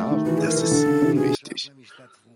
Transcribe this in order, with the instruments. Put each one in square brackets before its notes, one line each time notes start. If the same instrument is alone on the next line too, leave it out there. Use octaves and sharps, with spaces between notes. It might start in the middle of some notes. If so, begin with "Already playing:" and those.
Already playing: [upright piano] A3
D#3
[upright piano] E3 [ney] F#4
[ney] G#4
A#4
[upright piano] E3 [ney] A4
[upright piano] D3
C#3
C3
[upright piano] B2 [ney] G#4